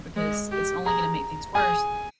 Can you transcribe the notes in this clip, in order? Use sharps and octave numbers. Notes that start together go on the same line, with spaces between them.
G#3
G4
G#4 A#5
G#4 G#5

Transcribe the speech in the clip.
because it's only going to make things worse.